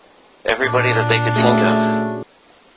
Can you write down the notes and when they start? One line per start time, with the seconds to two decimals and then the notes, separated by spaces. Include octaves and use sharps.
0.62 A#2 D4
1.36 A3 C#4 F#4 G#4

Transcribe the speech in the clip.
everybody that they could think of.